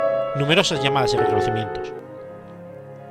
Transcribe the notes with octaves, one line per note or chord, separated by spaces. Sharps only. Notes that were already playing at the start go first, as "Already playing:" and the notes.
Already playing: C#5 E5
G#4
F#4 A4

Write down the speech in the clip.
numerosas llamadas y reconocimientos.